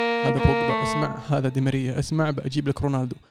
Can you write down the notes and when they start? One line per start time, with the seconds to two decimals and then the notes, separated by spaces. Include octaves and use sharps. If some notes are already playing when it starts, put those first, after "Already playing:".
Already playing: A#3
0.38 A#3
0.69 A3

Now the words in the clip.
هذا بوجبا اسمع هذا ديماريا اسمع بجيب لك رونالدو.